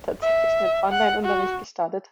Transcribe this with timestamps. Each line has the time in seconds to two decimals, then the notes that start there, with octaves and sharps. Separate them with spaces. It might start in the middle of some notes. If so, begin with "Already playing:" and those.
0.24 E5
0.91 F#5
1.25 F#4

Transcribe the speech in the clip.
tatsächlich mit Online-Unterricht gestartet